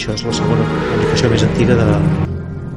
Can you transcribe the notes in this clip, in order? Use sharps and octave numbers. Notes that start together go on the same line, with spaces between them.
D#2 D#3 F#3 G#4 A#4
A4 B4
G2 D#3 F#3